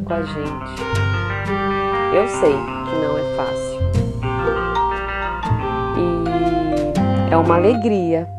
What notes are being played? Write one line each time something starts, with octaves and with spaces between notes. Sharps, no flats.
F3
D#3
C3
C3
C3 A#4
C3
F3
G3
G3 G4
G3
A#3
G3
C3
A#2
C3
C5
C3 G4
F3
F3
G3
G3
F3
D#3
C3 G4
F4
A#2 C4
A#2
C3
D#3